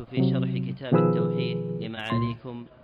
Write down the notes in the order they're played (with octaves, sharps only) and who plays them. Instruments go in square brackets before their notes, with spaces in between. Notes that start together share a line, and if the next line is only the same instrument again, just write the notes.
[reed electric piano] C3 F#3
B2 D#3 F3 G#4 B4 E6
C2 A#2 C6